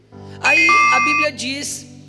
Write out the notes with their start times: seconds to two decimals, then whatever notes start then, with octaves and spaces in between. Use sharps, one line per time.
0.46 D#7
0.57 C7
0.69 D6